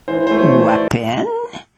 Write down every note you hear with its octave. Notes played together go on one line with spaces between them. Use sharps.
E3 C5
A3 C5
C#5
E3
D5